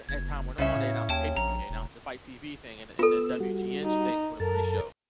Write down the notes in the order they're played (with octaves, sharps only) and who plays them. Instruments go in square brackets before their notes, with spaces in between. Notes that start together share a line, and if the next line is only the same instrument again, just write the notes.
[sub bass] F#1 [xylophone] G#6
[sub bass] C2 [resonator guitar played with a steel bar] C#3 C#4 E5
[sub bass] A2
[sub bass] D#2 [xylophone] C#5 G5 A5
[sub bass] A#1 [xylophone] A#5
[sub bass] E1
[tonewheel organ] B3 E6 [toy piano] F4 A4
[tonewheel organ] G3 F#4
[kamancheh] D#4
[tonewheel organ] F#2 A4 A5 [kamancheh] A#4